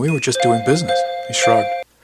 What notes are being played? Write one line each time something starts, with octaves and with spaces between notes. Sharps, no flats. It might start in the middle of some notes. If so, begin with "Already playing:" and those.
D#7
C5 F5
C5 F5
C5 F5 D7